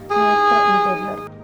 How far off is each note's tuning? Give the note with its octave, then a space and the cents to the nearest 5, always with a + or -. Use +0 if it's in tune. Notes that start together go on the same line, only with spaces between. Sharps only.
G#4 -20